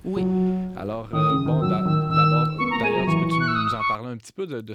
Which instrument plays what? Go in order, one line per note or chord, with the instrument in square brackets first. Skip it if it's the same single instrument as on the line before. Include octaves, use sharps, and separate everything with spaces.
[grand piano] F#3
[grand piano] D#3 [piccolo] D#6
[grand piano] C#3
D#3
[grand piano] F#3 [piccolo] E6
[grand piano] D#3 [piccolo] E6
[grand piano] D#3 [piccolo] E6
[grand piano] B3 [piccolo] C#6
[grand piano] A#3 [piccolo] A#5
[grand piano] G#3 [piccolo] G#5
[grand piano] F#3 [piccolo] A#5
[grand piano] E3 [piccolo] C#6
[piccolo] C#6
F#6
E6
D#6
C#6